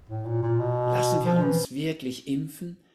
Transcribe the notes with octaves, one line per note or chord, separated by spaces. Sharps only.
A2
A#2
A#2
B2
F3
E3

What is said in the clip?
Lassen wir uns wirklich impfen,